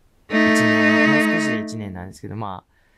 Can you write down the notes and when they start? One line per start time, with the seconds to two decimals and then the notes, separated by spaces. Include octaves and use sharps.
0.31 A3 D#4